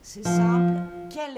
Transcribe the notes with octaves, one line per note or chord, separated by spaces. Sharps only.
F3